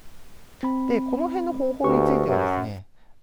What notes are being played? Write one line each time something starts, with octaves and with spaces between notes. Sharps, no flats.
C4 B5
D2 G4 B4 C#6
F#2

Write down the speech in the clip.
でこの辺の方法についてはですね